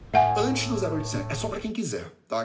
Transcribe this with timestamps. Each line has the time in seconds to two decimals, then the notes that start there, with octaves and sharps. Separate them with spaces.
0.14 A2 E5 F#5 G#5